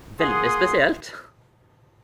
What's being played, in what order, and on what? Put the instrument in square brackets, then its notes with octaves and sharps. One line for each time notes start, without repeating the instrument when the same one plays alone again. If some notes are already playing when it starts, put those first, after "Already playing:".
[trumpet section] A#3 G#4 F#5 C6 D#6